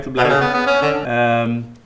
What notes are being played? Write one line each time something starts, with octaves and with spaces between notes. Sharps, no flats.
B2
D3
C#3
B3
B3
C#4
D3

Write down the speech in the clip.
te blijven. Um,